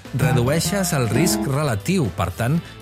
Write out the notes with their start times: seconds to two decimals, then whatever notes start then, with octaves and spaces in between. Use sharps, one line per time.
0.19 D2 D#3 F#3 B4 C5 G5
0.42 G2 D4
0.65 F3
1.13 G#3 A3 E4 F4 G4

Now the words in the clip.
redueixes el risc relatiu, per tant,